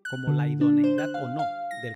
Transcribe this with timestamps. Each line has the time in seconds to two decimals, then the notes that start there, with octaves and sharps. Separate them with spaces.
0.05 F#6
0.27 D3
0.61 D4
0.84 C5
0.98 F#6
1.14 F5
1.39 F5
1.71 A#6